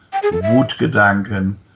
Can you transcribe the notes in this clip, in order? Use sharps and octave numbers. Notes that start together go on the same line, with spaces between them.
G5
G#4
A4
E5